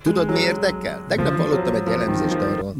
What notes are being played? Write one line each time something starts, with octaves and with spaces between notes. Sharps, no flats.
G#3
F#3
F3
F#3
F3
D#3
F3